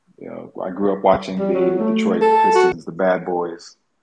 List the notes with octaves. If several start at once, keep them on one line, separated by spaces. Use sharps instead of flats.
G3
F#3
A3
A4
F#4